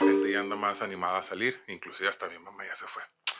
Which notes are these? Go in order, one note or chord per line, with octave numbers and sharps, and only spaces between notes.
D4 G4 A#4